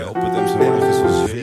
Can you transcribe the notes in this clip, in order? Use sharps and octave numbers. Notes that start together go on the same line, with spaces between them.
F3 F#4
G4
C3 A4
G4
F3 F4